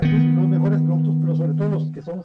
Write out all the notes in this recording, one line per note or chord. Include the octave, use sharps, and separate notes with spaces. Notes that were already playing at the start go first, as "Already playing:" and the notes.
D#3 B3